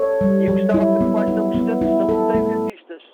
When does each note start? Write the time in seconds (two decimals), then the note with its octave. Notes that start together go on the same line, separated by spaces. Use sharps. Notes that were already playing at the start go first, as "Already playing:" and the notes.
Already playing: A4 C#5
0.21 G3
0.48 F#3
0.74 E4
1.01 B3
1.28 E4
1.54 B3
1.82 E4
2.09 A4
2.35 A3